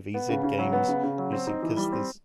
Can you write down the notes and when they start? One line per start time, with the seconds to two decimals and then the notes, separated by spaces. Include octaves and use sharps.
0.14 B3
0.29 C#3
0.43 C#3
0.59 F#3
0.73 B3
0.88 C#3
1.03 C#3
1.18 F#3
1.32 C4
1.47 D#4
1.62 E3
1.77 G3
1.92 C4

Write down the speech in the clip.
VZ games using because these